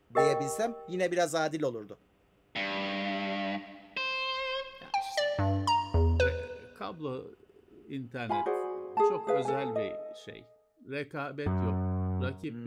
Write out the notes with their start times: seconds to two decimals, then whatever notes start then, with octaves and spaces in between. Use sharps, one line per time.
0.15 G4 A#4 D#5 G5
2.56 G2
3.97 C5
4.94 G5
5.17 D5
5.39 G2
5.67 A#5
5.94 E2
6.20 B4
8.29 F4 G#5 B5
8.46 F#4 G#4 C5 D5
8.97 G#4 A4 A5
9.27 G#4 B4 F5
9.45 A4 G#5
9.76 D#5
11.46 F#2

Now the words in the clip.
diyebilsem yine biraz adil olurdu. Ya işte re- kablo internet çok özel bir şey. Rekabet yok, rakip Hmm.